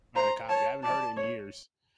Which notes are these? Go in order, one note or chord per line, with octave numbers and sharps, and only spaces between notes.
C5 A#5
C#5 A5
D5 A5
C#5